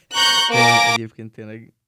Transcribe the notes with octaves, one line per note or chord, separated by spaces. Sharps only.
A#5 C#6 F#6 G6
A#3 G#5 A#5 D6 A#6 D7